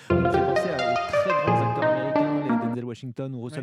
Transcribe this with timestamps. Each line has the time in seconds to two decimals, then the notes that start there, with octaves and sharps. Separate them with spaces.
0.10 F2 C3 F3 F4
0.25 F4
0.34 G4
0.56 D#5
0.79 F5
0.96 D#5
1.13 D5
1.30 C5
1.47 A#2 F3 G#4
1.82 D#4
2.15 D4
2.49 A#3